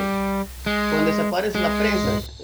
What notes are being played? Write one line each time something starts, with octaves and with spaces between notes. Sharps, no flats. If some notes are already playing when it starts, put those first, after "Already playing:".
Already playing: G3
G#3
G#3